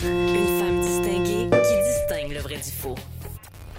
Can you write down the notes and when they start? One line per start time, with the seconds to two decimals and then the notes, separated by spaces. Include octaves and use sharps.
0.01 F3
1.52 D5